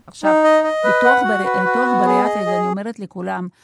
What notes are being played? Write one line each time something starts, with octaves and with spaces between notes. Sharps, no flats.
D#4
D#5
D#5
B4
F#5
F#4
B4
F#4
B3
G#4
D#5
G#4